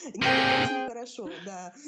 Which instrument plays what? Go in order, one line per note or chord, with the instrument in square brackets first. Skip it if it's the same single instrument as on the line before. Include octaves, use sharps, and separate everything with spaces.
[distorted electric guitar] C3 A#3 [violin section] C4 G#4 G5